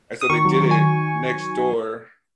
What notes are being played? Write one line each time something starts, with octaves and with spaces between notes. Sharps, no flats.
D#6
D#3 C#6
F#3
D#3
G#5